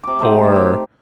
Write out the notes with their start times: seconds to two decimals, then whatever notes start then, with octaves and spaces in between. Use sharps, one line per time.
0.04 C3 D6
0.19 C3 A3 D#4 C5
0.56 G4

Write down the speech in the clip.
or.